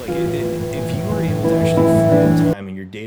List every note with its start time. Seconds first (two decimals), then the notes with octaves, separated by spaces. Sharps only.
0.08 E3 F4
0.26 A2
0.43 E3
0.60 A2
0.75 E3
0.92 A2
1.10 E3
1.27 A2
1.44 E3 E4
1.61 A2
1.77 E3 E4
1.95 A2
2.11 E3 D4
2.29 A2